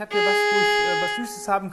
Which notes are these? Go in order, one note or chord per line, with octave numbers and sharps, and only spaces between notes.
G#4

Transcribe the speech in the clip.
habe hier was, wo ich äh, was Süßes haben